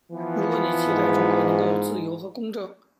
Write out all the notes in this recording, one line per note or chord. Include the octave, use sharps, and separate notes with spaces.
E3 F3 B3
G#2